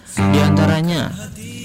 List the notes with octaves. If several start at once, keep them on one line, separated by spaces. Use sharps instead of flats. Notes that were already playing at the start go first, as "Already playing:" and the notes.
G2